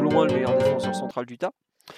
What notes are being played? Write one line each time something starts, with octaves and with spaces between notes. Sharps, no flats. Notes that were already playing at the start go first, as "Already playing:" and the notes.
Already playing: F#3 A#3 D4
C3
B2
C3
C3
C#3
G3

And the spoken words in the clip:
loin le meilleur défenseur central du tas.